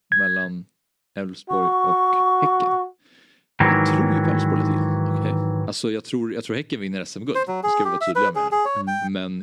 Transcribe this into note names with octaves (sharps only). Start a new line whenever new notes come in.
G#6
F#4 C#6
G#2 D#3 E3 F#3
C5
F#3
G#4
G4
E5
B4
G#4
G#4
C#5
G5